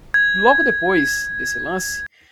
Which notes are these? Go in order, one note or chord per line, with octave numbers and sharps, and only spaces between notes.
G#6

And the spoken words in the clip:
logo depois desse lance,